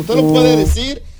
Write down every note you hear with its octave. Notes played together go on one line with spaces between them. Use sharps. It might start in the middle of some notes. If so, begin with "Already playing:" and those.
D#3